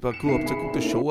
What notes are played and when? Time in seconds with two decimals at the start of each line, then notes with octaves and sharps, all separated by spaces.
0.11 C#7 E7
0.26 G#1 B2 D#3 E5 C7
0.45 G#4 G#5 B5
0.61 C3 C4 D4
0.73 A3 A#3 C#4 D#4 E4
0.87 C5 C#5 E5 B5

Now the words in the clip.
habt eine gute Show